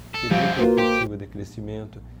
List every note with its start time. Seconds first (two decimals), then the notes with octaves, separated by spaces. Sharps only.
0.15 A4
0.31 F#2 F3 G3 C4 F5
0.59 A#3 F4 F#4 B4 C5
0.79 G4 C5